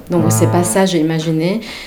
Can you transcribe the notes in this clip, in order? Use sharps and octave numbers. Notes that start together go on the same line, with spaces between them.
A2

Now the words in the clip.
Donc, c'est pas ça que j'ai imaginé.